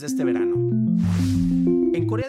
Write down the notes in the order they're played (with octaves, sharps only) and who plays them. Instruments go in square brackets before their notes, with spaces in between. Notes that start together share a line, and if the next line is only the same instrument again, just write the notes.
[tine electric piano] C4
F4
F4
B2
A3
F3
G2
C4
F3
C4
F4
E4
A2